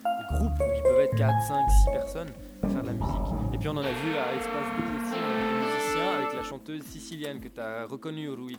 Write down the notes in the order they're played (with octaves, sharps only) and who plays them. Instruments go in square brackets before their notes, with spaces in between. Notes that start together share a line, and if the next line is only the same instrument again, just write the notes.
[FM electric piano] F5
D2
C#5
C5
A2
G#5
G1
C#5
[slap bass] G3 B3 C#4
A2
D1 G#1 C#2 G3
F#1 F#3
A1 G#2 C#3 F#3
[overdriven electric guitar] A#3 A4
[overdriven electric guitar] A3 C4 [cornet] A4
[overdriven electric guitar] D4